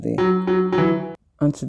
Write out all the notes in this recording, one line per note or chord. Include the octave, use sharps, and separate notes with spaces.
F#3
F#3
F#3
E3